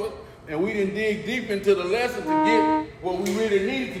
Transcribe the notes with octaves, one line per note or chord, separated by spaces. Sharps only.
D#4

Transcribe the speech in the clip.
us and we didn't dig deep into the lesson to get what we really needed to